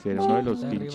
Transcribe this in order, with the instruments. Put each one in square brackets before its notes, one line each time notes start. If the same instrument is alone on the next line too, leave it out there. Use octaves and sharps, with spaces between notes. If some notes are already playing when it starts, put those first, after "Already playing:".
[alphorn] G4